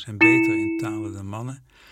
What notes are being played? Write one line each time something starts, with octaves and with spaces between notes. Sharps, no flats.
E4 C#7 E7